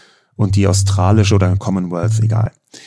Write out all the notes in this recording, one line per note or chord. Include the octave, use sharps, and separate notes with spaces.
G2
A2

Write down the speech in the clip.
und die australische oder Commonwealth, egal.